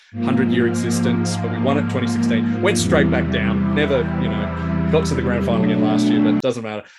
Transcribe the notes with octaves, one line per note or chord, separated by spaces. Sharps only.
G#2 F3 A#3
E2 C3 E3 G3
B2 F#3 A3 D4